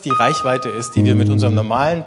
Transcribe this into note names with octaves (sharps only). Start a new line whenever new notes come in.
D#6
G#2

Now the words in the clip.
die Reichweite ist, die wir mit unserem normalen